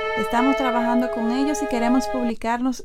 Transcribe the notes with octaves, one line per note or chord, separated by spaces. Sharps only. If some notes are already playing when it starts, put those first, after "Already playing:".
Already playing: A4 D#5
A4 E5
G#4
D#5
D#5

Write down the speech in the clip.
Estamos trabajando con ellos y queremos publicarnos